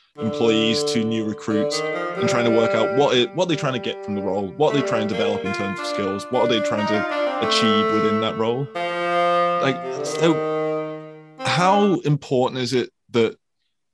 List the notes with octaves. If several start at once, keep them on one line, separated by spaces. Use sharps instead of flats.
D3
D3
D#3
F3
G3
G3
A3
G3
A#3
F4
D4
D4
D4
D#4
F4
D4
C4
A3
F3
C3
D3
D#3
C4
D4